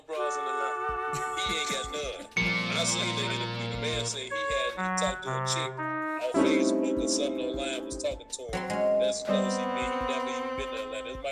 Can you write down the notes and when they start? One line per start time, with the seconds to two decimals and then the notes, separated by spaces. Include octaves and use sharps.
0.16 F#4 A4 D6
2.37 A#2 F3 G3 C4 C#7
4.31 C#5
4.77 F#3
5.25 C3
5.78 D#4
6.34 G3 A3 C4 C#4 D#4 E4
8.53 F#3 C4 C6
8.70 G#3 C#4
9.28 G3 B3 C4 D#5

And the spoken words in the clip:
bras in Atlanta. He ain't got none. I seen the interview. The man said he had he talked to a chick on Facebook or something online. Was talking to him. That's because he been he never even been to Atlanta. This might